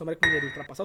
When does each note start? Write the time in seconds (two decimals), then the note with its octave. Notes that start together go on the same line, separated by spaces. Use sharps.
0.23 A#6